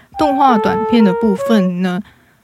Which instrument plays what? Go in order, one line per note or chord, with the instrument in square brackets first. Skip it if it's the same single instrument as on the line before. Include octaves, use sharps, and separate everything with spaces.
[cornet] G5
A4
A#4
C#5